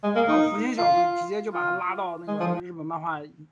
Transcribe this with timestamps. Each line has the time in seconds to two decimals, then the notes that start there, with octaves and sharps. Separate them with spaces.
0.03 G#3
0.16 A#3
0.28 D#4
0.78 F4
1.53 F4
2.28 G#3
2.40 F3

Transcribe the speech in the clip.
然后福星小子直接就把他拉到那个日本漫画